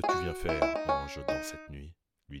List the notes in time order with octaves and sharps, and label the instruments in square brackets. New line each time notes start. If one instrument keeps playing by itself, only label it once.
[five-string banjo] G#4
F#4
E4
E4
D#4
C#4
D#4